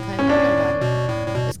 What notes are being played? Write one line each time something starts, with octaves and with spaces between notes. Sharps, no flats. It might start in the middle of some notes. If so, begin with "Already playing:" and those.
Already playing: A2
C#4
D4
B2
A2
A2
B2